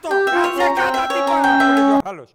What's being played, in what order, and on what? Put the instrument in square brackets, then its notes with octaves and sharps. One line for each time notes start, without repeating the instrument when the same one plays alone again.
[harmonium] G4 [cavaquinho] G5
[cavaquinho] E5
[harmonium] F4
[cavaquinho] C#5
[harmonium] C#4
[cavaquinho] A#5
[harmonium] C4 [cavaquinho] G5
[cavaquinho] E5
[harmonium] C#4 [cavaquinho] C#5
[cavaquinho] A#5
G5
E5
C#5